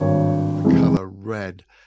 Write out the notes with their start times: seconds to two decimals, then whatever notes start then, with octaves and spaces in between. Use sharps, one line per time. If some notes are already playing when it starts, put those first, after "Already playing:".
Already playing: G#1 G2 D#3 C#5
0.64 F2 C3 E3 G#3